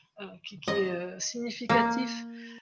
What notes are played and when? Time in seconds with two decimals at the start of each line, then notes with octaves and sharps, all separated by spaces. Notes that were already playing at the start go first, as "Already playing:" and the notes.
0.68 D#5
1.69 A#3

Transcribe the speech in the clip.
euh, qui, est significatif